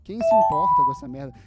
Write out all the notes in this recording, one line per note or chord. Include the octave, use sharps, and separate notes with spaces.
E5
A5
G5
B5